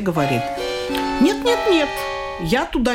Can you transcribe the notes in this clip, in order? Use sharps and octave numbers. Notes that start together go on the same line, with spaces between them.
C#4 D4 G#4 F5
F#4 B4 D5 G5
F#3 C#4 A4 A5
G4 D#5 E5 G#5 A5
C#5